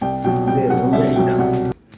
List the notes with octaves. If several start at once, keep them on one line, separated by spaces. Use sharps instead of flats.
C2 G5
B2 F#3 G5
C2 G5
B2 F#3 F#5
C2 E5
B2 F#3 G5
C2 F#5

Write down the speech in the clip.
でぼんやりいたんですよ。